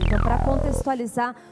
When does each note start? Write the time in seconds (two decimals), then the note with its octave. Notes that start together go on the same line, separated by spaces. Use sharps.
0.01 E1